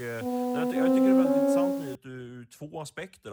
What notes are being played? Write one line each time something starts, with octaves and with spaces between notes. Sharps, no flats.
B3
C4
C#4